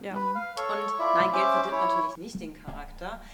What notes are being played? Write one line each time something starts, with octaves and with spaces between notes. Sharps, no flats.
B4
F5
A4 C#5 C#6
E4 F4 D5 E5
C#4 C5 E5 D6
E4 C#5